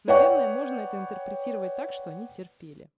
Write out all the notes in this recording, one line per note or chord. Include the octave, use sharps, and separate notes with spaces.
B4 C#5 D5 F#5 G5 C#6